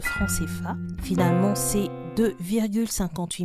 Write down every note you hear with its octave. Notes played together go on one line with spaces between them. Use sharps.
F6 B6 D#7
F#2 F3
C4 E4
C3 B3 C4 F4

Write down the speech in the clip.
francs CFA. Finalement, c'est 2,58